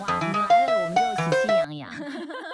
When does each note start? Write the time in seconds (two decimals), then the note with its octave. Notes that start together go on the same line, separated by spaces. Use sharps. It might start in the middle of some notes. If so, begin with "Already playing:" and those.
0.08 F2
0.21 E3
0.34 G#3
0.50 F5
0.68 E5
0.96 F#5
1.18 E3
1.32 C5
1.49 E5